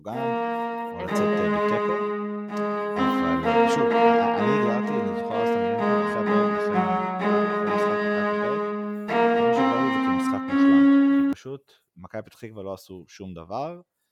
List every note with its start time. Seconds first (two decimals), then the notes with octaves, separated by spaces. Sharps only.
0.14 A#3
1.08 G#3
2.50 G#3
2.97 C4
3.44 A#3
3.90 A#3
4.38 G#3
4.84 A#3
5.32 A#3
5.79 G#3
6.26 G#3
6.73 F#3
7.20 G#3
7.67 G#3
9.09 A#3
9.56 C4
10.49 C#4